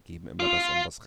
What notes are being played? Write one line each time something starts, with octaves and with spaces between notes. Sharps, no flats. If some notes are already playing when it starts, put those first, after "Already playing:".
F4